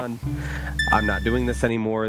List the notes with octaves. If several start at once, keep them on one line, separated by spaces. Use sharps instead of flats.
C2 D3 D4
A6